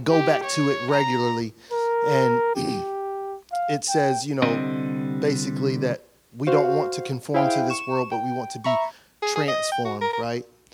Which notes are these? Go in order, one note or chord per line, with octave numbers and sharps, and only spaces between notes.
G4
C#5
A#5
A#4
G4
F5
G5
C2 D3 G3 C4 D#5
F#4 C5 F5
E4 G#4 C5 E5 F5 G5
C#6 E7
G5
E5 A#5 B5 C#6
G#4
G#4
D#5
G5
F#4
A#4
A#4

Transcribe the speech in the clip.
go back to it regularly. And it says, you know, basically that we don't want to conform to this world, but we want to be transformed, right?